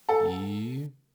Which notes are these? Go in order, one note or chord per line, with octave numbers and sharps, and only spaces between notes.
A4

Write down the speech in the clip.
и